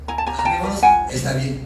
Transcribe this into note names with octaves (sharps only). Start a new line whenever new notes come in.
E4 G#5 A#5
A5
G4 G#5 A#5
A#5
F4 G5 A5
B4
F4 F#5 G#5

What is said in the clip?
amén, hermanos, está bien.